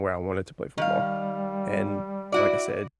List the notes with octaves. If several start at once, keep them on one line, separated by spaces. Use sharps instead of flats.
D#3 G3 F5
E4 F#4 D5